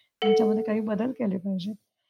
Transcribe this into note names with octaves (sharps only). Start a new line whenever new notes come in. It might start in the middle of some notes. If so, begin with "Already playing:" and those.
A4 F#5